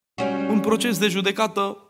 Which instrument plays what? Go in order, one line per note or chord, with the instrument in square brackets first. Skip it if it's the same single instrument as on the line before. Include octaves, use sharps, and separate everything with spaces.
[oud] G3 C#4 F#4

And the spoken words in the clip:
un proces de judecată